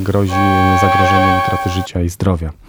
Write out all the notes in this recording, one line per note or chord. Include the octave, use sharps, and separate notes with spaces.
C#5 G5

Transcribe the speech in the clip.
grozi zagrożeniem utraty życia i zdrowia.